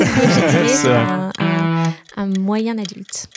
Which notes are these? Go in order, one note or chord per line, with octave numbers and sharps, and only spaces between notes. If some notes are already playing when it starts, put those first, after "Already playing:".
C4
G3
E3
D3
E3